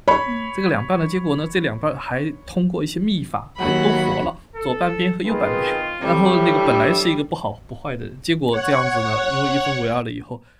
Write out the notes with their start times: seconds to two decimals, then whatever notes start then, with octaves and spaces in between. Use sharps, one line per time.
0.08 C#5 B5
3.57 D#2 F#3 F#5 B5
4.56 A4
5.25 B1 D#3 C4 F4 G#4 B4
6.01 A2 C3 G3 A3 C4
6.57 D4 E4 E5
8.50 C#5 F#5